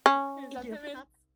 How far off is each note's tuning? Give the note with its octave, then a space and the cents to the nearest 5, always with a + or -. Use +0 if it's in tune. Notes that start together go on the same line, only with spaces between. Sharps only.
C#4 -5